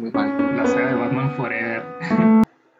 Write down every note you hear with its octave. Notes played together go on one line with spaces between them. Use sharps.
C#4
C#4
B3
A3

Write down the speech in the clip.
muy malas. La saga de Batman Forever.